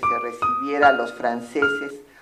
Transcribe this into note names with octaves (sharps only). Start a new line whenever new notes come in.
D6
D#6
F6
F6